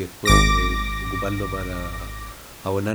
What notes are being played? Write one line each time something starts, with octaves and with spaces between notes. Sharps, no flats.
G#1 D6 A#6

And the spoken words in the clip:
después ocuparlo para abonar